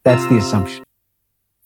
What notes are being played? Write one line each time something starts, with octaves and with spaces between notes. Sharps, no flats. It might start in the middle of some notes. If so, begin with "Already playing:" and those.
C3 F4 A#5 E6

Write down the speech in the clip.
That's the assumption.